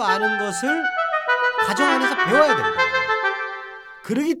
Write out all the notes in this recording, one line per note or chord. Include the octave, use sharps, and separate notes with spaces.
A4
G5
F#5
F#5
E5
D#5
B4
B4
A4
F#4
E4
G4
F#4
G4
A4
A4
C5
C5
A4
G4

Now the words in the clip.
아는 것을 가정 안에서 배워야 된다. 그러기